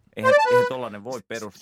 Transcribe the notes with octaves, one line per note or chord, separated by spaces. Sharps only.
C5
D5
A5
B4